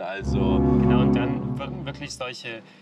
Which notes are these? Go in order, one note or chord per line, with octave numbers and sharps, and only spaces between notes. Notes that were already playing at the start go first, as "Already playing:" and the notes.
C#2 B2